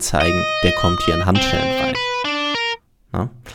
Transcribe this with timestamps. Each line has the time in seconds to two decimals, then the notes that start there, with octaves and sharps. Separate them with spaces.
0.21 D#5
1.35 C4
1.95 B4
2.25 D4
2.55 A#4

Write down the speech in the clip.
zeigen, der kommt hier in Handschellen rein. Na?